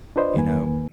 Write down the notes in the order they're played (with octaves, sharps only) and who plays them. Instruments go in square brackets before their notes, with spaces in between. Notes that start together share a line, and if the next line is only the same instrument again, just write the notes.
[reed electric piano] D4 F4 B4 C5 D5 D#5
E2 D#3 A#3 B4 G#5